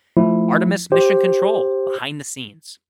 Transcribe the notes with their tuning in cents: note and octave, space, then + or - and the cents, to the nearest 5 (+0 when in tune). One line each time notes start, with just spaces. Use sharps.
F3 +0 A3 +0 E4 +0
G4 +0 C5 +10